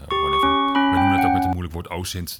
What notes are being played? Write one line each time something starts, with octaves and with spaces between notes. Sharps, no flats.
G4 C#6
C#6
C#4
C#4 B5
G5
C#4
F#5